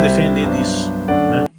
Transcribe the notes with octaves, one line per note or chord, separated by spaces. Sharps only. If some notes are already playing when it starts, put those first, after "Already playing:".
Already playing: C2 C3 G3 C4 E4 C5 E5
G2 F#3 B3 D4
F#2 D3 A3 D4 D5 F#5